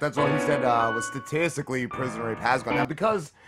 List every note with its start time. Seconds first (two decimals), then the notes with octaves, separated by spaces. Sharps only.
0.17 A#2 B3 C#4 D4 E4
0.77 C#6 F#6
1.91 A1 D6
2.70 C#3 B3 D4 C#7 D7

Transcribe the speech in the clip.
That's all he said uh, was statistically prison rape has gone down because.